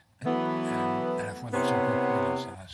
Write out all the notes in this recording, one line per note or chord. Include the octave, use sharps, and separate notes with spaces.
E3 F#3 A3 B3
C3 B3 E4 C5 C#5 F#5